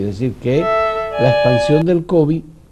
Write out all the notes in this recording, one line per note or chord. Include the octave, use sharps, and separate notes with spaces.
A4 E5
D5 G#5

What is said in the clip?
Es decir, que la expansión del COVID